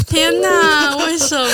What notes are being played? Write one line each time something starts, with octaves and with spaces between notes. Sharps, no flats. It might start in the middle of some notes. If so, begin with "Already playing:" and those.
C#5
A#4
D5
G4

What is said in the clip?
天哪，为什